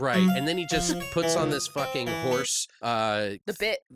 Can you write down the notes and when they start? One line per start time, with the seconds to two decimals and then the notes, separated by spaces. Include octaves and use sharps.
0.13 F#3
0.28 F5
0.71 F3
1.00 C#5
1.22 E3
1.37 C#2
1.51 D#6
1.78 C4
2.07 E3
2.31 B3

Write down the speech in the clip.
right and then he just puts on this fucking horse uh The bit.